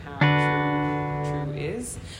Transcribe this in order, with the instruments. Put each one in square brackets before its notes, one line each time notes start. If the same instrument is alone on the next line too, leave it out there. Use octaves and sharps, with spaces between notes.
[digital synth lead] D3 [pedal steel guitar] D4 F#4 B4